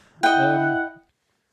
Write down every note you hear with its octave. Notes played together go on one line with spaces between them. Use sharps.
E4 D#5 F#5 G5